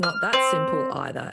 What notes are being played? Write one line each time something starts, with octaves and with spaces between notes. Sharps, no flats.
F6
C4